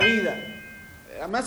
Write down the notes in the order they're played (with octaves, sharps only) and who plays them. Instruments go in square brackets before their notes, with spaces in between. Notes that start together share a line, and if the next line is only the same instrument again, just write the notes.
[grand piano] G6 C7 D#7 F#7